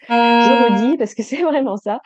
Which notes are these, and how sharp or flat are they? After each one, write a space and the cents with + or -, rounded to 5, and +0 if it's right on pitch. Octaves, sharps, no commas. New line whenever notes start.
A#3 +15